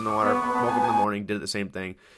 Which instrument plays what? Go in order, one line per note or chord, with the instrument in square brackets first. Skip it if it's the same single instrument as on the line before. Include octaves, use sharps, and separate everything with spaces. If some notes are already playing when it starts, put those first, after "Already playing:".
Already playing: [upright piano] D6
C#6
[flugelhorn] B3 [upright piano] B5
[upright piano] C#6
B5
[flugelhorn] B3 [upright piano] A5
[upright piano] G#5
G#5